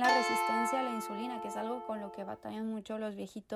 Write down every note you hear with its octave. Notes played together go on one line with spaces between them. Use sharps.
F4 A4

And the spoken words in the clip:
la resistencia a la insulina, que es algo con lo que batallan mucho los viejitos,